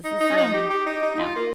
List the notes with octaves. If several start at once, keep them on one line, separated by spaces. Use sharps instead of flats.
D#4
D#4
D#4
G4
G4
D#4
D#4
D#4
F4
A#3